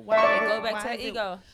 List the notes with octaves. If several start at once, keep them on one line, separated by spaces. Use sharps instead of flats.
E5
C#6
D5